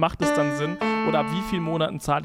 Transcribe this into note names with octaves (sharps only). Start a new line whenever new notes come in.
D4
A3